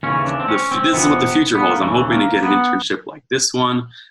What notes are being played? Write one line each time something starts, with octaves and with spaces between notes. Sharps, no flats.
D#2 C#3 E3 C#4
D4
C4
C#4
C4
F2 C3 E3 B3
B3
A#3
D#2 C#3 E3 A3
A#3
B3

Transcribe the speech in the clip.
the this is what the future holds. I'm hoping to get an internship like this one